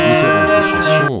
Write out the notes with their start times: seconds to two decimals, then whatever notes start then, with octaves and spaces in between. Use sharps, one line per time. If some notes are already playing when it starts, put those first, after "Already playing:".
Already playing: D#3 F4
0.22 G4
0.47 G#3
0.60 G3
0.73 F3
0.85 D#3